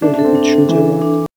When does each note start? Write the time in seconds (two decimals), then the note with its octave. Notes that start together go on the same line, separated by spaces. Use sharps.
0.02 D4 E5
0.14 D4
0.19 A4
0.24 C4
0.35 D4
0.53 D4
0.69 E3 E5
0.86 A4
1.02 D4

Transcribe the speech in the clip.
Öyle bir düşünce vardı.